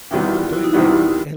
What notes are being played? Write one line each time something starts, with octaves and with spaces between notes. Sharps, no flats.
E2 C3 D#3 G3 B3 E4
F4
E4 F#4
D#4
E2 C3 D#3 G3 B3 E4
D#4